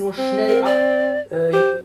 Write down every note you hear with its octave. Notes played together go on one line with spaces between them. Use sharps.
C4
A#4
D5
G4 C5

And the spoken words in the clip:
nur schnell ab äh,